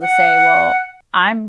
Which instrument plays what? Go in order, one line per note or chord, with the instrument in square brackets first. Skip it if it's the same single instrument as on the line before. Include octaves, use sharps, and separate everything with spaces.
[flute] F#5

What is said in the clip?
to say, well, I'm